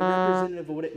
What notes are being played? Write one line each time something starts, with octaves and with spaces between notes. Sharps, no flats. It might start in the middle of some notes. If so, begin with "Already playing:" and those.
Already playing: F#3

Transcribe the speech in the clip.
representative of what it